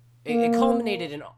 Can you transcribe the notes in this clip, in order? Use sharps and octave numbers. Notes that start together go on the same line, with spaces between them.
A#3